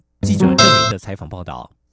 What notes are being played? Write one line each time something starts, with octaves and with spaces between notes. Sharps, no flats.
G2
F#3 C4
A2 C5 E5